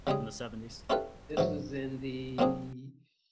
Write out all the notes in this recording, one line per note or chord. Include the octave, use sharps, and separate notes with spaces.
C#3 G3 G#3 G#4
C#4 E4 F4 G4 A4 B4
G#2 E3 F#3
F#3 A#3 C4 D4 G#4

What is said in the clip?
in the 70s? This was in the